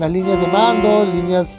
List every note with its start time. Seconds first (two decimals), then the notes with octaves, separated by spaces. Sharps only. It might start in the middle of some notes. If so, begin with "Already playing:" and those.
0.22 F#3 F4